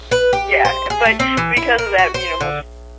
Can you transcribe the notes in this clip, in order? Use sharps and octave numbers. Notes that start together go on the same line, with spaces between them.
B4
G4
C5
G#4
A3
C4
E3
E4
A#4
F#4
C5
D3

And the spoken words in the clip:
yeah. But because of that, you know, most